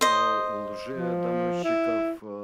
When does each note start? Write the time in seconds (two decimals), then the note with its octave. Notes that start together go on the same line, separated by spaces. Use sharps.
0.01 C5 D#5
0.96 F3
1.64 E4